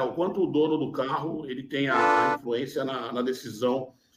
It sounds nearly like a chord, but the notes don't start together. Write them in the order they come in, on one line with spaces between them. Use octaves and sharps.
F4 A4 B4 D4